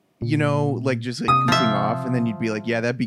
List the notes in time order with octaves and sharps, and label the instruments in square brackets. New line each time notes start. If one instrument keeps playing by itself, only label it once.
[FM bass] A#2
[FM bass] C3 [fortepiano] D#6
[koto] F3 E5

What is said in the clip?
you know, like just like goofing off, and then you'd be like, "Yeah, that'd be